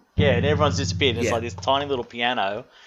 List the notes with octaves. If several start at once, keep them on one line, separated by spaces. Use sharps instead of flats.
F#2 A2 E3 G#3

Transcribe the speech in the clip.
Yeah, and everyone's disappeared. It's Yeah. like this tiny little piano,